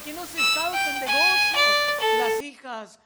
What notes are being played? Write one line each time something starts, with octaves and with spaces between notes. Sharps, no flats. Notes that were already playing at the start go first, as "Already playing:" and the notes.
E6
G5
G#5
D5
A4